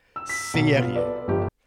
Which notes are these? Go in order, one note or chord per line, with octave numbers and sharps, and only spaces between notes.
E6
B6
B1
B3 F4
A4 B4 D5
G1 F3 G4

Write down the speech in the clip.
Serie.